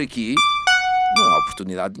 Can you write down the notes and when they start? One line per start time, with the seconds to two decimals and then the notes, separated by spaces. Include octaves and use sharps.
0.37 D6
0.67 F#5
1.16 D6